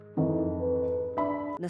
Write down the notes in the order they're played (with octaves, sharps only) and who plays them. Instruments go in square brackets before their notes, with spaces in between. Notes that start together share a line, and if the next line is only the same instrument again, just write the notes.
[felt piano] F2 D#3 [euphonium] E3
[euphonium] B4
[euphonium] D4 [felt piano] E5 B5